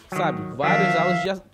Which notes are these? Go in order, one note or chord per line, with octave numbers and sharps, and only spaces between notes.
D#3 F#3
D#3 F3 F#3 D4 A#4 E5 F5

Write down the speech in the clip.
Sabe, várias aulas de,